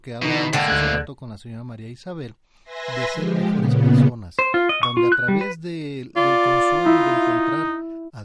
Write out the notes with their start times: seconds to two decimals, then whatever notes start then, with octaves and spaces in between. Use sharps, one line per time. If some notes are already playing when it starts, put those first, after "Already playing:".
0.22 B2 E3 D#4
0.53 G#2 D3 A#3 G5 A5 A#6
0.68 D2 A3 F#6 G#6
2.63 B4 E5 G#5 C6 A#6
3.13 F3 G#3 G4
3.53 A#2 C#3 B3
4.39 C5
4.54 F4
4.69 D#5
4.83 C#6
4.97 F4
5.12 F#6
5.28 G3
5.41 B4
6.16 F4 D5
6.86 D#4 E4